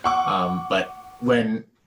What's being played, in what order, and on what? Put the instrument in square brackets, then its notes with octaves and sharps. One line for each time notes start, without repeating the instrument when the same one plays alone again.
[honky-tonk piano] F#5 C#6 D6